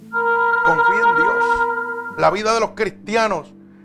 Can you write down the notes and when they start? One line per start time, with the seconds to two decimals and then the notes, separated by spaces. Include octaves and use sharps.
0.13 A#4 A#5 B5 F6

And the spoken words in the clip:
Confía en Dios. La vida de los cristianos